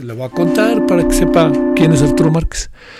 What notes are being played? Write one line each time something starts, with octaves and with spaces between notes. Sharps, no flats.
C4 D4 F4 D5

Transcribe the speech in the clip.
Le voy a contar para que sepa quién es Arturo Márquez.